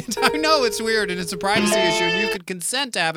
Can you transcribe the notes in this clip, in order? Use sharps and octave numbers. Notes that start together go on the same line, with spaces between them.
G#4 A#4
F3 G#3 F#4 G4
A4 E5